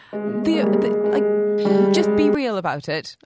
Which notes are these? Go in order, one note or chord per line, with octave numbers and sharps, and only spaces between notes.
G#3
G#3
G#3
A#3
G3
G#3
G#3
G3
G#3